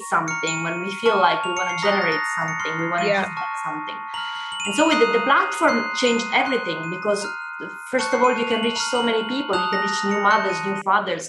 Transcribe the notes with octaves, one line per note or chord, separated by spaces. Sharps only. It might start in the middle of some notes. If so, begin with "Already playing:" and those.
Already playing: A#5 C#6 A#6
A#5 F6 C#7
D#7
A5 C#6 F6
F7
C#7
C7
A#5 D#6 F#6 A#6
A6
A#6
A#6
C#7
C6 F6 C7
C7
D#7
A5 C#6 F6
A#5 F6 F#7
F#7
F#7
D#7
F7
D#7
A#5 D#6 F#6 C7
C6 F#6 C7
D#7
C6 F#6
D#7
A#5 F6
A5 C#6 F#6 C#7
C7
D#7
F7
F#7
F#7
A#5 F6
F#7
A5 D#6 F#6 F7
A#6
A#6
C#7
A5 C6 F#6 C#7
D#7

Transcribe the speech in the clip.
something when we feel like we want to generate something we want to yeah. give something. And so with the, the platform changed everything because first of all you can reach so many people. You can reach new mothers new fathers